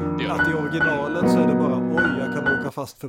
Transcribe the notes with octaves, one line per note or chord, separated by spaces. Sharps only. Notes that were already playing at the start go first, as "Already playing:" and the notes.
Already playing: F2 D#3 A#3 D4
F#6
F#6
A#2 F#3 B3 D#4
F#6
F6
F#6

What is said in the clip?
det gör Att i originalet så är det bara oj, jag kan åka fast för